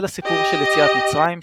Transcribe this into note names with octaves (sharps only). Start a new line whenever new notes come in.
G4 D#5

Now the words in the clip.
לסיפור של יציאת מצרים,